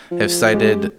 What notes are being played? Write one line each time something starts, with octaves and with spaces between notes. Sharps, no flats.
F3
G#3 G4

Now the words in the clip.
have cited